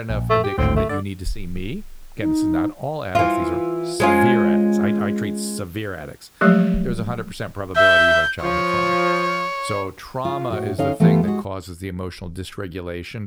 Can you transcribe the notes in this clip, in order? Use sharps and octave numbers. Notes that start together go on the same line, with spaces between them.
A#1
A3
G4
G#1 D2 A2 C4
A3
D3 D5
D#4
E3 F4
G#3 C#4 F4
F3 F#3 G#3 A3 G4
E5 G6
F3 C#5
F4
A2 F#4
D3 C#4 D#4 C#5 D#5 F5
E3 A3 B3 E4 F4 G4
G#3 F#4